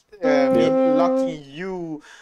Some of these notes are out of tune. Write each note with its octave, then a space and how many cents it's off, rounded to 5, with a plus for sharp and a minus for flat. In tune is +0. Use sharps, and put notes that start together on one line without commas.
C4 +5